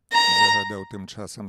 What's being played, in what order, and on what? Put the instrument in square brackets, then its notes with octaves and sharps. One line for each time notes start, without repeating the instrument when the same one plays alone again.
[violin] A#5